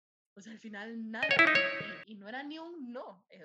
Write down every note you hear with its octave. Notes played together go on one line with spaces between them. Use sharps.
D#5
C#5
E4
D#4
C#5